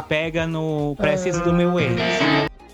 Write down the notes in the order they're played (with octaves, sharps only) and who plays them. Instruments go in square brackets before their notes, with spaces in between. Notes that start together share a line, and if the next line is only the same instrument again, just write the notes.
[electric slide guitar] F3
[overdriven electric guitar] A#2
A#4 E5
[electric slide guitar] D3 C#4 D#4 [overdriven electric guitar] E4 A4